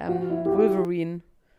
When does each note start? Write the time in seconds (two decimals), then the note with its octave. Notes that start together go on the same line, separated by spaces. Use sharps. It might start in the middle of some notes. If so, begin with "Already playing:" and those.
0.09 F#4
0.30 E4
0.46 G4
0.52 F#4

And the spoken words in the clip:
ähm, Wolverine,